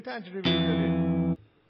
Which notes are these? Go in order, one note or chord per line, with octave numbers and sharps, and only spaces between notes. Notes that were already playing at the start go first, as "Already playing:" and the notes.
F2 E3